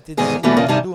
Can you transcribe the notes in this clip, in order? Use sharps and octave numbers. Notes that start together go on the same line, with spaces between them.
E2 G#2 D#3 B3 G#4 D#5
B2 E3 G3 A3 B3 F#4
E2 B2 C#4 F4 A#4 D#5
G2 C3 G3 D#4 G#5 A5